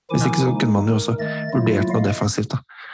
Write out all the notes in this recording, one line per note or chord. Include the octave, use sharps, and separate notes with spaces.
D#3 F3 E4 G#5 D6
G#3 A#3 D#4
A#4
D#3 A3 D#5 A6
F#3 A3 A#3 E4 F4
D#5 F5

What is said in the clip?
Hvis ja. ikke så kunne man jo også vurdert noe defensivt, da.